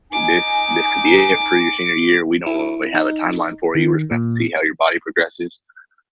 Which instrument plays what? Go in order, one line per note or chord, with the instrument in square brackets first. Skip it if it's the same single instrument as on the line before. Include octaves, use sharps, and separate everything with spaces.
[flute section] D#4 G#5 [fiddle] D6
[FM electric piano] E4
D#4
D#3
A#2